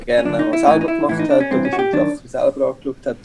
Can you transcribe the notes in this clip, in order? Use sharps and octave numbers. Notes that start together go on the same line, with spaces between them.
C#4
F#2 D3 D4
D#4
E4
A2 E3 D#4
D#4
E4
A2 E3 E4
D#4
D4
C#4
G2 E3 C4
C#4
F#4
G4
F#2 D#3 D4